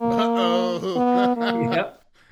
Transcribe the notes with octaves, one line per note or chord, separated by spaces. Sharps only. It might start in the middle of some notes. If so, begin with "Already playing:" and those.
Already playing: A#3
B3
A#3